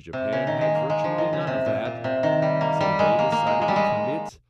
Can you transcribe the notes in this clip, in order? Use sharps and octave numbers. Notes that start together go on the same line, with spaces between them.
C3
C#3
D#3
G#3
A#3
G#3
F3
D#3
C#3
C3
A#2
A#2
C3
D#3
G3
A#3
G3
G#3
A#3
A#3
G#3
G#3
G3
G#3